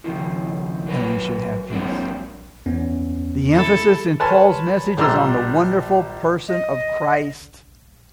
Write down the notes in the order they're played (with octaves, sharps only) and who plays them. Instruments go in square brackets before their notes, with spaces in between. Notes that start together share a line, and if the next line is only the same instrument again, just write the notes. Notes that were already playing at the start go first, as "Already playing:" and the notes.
[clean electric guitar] C#2 D#3 F3
F#3 A#4 B4
F#3 G#3 A#3 C4 D4
[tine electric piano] E2 B3 C#4
[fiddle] E4 A4
[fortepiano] A#4 B4 C#5 G#5 A5 C6
A#1 G3 D4 A#5 C6 E6
[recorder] D#5